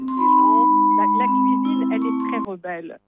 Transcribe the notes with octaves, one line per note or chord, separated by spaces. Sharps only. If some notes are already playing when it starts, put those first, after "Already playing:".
Already playing: C4
C6
D#4 B5
G#3
G#3
C4
E4
A3 C#6
C6